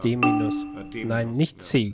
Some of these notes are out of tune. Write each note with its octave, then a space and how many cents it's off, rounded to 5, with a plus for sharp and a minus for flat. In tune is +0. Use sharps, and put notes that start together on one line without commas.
D4 +0 G5 -30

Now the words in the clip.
D minus. Äh, D Nein, nicht C.